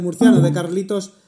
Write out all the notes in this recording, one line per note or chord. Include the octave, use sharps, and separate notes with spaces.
B3
A3
D3
D4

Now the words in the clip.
murciano, de Carlitos